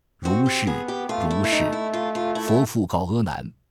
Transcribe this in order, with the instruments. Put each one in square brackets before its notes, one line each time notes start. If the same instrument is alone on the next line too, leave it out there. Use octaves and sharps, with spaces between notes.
[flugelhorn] C4 [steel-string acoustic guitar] F#4
[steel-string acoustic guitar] G4
[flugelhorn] B3 [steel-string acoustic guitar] G#4
[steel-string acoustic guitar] G4
[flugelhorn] A3 [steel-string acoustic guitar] F4
[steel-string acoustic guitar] E4
E4
D#4
E4
F4
F4
E4
E4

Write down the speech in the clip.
如是，如是。佛复告阿难。